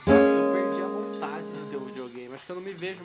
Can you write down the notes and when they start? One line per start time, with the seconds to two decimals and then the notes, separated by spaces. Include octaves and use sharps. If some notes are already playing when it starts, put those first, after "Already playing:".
0.07 G#3 A#3 C#4 C#5